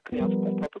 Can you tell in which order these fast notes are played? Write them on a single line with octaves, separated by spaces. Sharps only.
B3 A#4 G3 F3